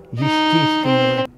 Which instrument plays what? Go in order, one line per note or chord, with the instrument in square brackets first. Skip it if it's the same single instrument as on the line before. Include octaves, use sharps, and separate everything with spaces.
[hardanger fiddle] D#4
C4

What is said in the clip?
естественного